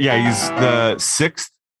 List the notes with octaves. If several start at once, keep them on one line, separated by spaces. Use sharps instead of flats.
G3 F#5 G#5
A1 F5 G5
E3 E5 F#5
A2 D#5 F5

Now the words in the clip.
Yeah, he's the sixth